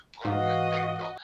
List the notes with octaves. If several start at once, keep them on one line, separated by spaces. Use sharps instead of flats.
G#2 E3 F#4 D#5 F5